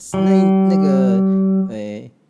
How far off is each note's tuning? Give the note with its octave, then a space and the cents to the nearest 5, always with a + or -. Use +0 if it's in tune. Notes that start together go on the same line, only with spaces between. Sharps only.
G3 -35